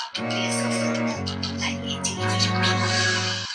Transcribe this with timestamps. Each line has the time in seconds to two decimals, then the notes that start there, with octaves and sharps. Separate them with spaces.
0.15 A#2 A#3 D#4 F#4 C#5
1.17 F#2 C#3 A#3
2.18 G#2 F#3 A#3 F#4 C#5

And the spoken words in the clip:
脸色粉嫩，蓝眼睛也非常漂亮。